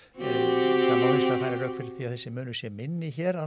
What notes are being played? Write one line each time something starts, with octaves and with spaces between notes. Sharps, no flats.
C4 F#4 G4